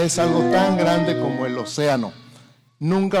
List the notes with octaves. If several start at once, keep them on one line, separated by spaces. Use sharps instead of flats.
B2 F4
D#4
B3 F4
D#5
F#3 D4 D5
D4 D#4 D#5
B2
B3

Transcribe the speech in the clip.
es algo tan grande como el océano. Nunca